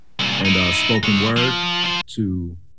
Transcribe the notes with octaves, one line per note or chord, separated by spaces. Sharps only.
C2 A#2
D#4 E4
G#3 C#5
F3
F3 C5